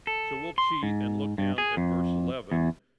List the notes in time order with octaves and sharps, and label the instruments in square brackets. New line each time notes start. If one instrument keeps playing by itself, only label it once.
[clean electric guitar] A4
C6
G#2
G2
G#4
F2
E2